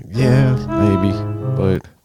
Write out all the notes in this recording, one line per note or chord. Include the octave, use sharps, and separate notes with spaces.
F1 G#3
E4
G#2
G#2 C3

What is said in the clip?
yeah, maybe, but